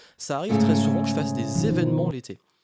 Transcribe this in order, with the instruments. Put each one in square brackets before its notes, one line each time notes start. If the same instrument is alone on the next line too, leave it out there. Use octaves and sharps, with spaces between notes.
[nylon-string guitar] G#2 C#3 A3
[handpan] B2 D#3 F3